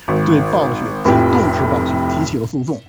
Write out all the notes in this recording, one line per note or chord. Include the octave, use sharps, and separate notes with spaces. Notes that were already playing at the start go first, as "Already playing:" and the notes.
G#1
F1 A2 C3 F3 G4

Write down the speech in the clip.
对暴雪提动视暴雪提起了诉讼，